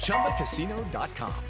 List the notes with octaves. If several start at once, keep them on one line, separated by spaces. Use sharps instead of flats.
E5 F#5 A#5 C6 C#6 A#6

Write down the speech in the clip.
ChumbaCasino.com.